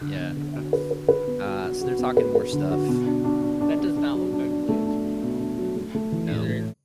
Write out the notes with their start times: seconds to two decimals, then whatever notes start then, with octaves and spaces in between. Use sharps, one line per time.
0.01 D3
0.19 B3
0.37 D3
0.55 F#4
0.73 B4
0.91 B4
1.09 B4
1.27 B3
1.44 F#4
1.63 F#4
1.81 F#4
1.99 B3
2.17 B4
2.35 B4
2.52 D3
2.71 F#4
2.89 B2
3.06 D4
3.24 D4
3.43 D4
3.61 D4
3.79 D4
3.96 D4
4.15 F#3
4.33 D4
4.50 D4
4.69 A3
4.86 D4
5.05 D4
5.23 B2
5.41 D4
5.58 F#3
5.76 A3
5.95 A3
6.12 E3
6.31 A2
6.48 A3